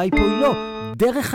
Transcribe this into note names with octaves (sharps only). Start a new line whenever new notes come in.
A3 D4 D#6 C7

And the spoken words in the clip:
היא פה היא לא. דרך